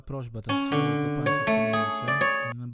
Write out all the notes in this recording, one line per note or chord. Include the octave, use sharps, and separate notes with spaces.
C#4
D3
C#5
A3
G#4
D5
C#5